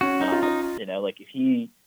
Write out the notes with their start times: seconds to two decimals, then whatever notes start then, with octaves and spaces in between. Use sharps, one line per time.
0.01 C#4 F#4
0.21 D#4
0.32 F4
0.43 D#4